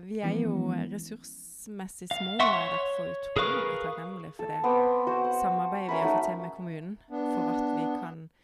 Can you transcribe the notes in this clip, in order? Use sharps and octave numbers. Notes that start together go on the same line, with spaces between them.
E3 F3 G#3 B3 C#4 E4
F5
E5 F#5 C6 C#6
C#5
G#4 A#4 B4 F5 C#6
A4
B3 C4 D6
F#4 C5
F#5
C#4 A#4 E5 B5
A3 D#4 F#4
B3 D4